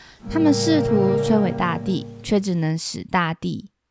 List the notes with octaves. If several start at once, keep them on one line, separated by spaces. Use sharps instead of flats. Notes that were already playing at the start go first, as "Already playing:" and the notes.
A2 C#3 G3 A#3